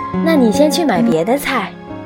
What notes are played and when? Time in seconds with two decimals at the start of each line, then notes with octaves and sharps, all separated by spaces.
0.14 F#3
0.54 C#4
0.95 A#3 C#4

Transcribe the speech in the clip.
：“那你先去买别的菜，